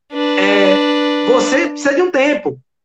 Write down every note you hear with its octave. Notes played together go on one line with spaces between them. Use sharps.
D4 B4